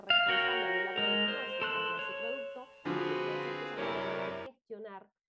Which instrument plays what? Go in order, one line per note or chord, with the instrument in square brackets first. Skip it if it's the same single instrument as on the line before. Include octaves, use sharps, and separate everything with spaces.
[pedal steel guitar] F5
F#4 A#4 C#5 F#5 G5
G#3 A#4
C5
A4 C6 F#6
C#5
[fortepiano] D3 F3 [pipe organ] C4 G#4 B4 [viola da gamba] F4 F#4
[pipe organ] F#2 C3 [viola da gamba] E4 G4 D5 [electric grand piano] A#4 C#5 G#5